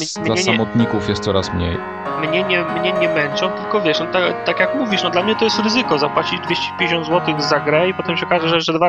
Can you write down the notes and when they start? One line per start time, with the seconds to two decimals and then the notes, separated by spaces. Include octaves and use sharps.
0.16 G#3
0.48 G#2
0.79 G#3 A#4
1.11 G#2
1.42 F#2
1.74 F#3
2.05 C#3 C#5
2.27 D#5
2.38 F#2
2.47 D#5
2.68 G#3 F#5
2.78 D#5
2.86 C#5
2.96 G#2 D#5
3.32 G#3
3.64 G#2
3.95 A#2
4.26 A#3
4.49 C#5
4.58 F#3 D#5
4.90 A#2 F#5
5.21 F#2 A#5
5.36 G#5
5.49 G#3 A#5
5.84 C#3 G#5
6.15 F#2
6.47 F#2 A#5
6.79 A#3 G#5
7.11 D#3 F#5
7.25 G#5
7.37 F#5
7.42 F#2
7.74 F#2
8.05 F#3
8.37 D#3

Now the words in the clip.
mnie nie- samotników jest coraz mniej. Mnie nie, mnie nie męczą, tylko wiesz, no tak, tak jak mówisz, no dla mnie to jest ryzyko zapłacić 250 zł za grę i potem się okaże, że, że dwa